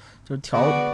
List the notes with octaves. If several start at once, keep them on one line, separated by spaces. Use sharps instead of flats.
D3 B3 F#4 G#4 D5 D7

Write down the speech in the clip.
就是调